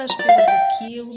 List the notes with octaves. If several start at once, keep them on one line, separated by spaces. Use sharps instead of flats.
A#5
D5
F5
E5
G5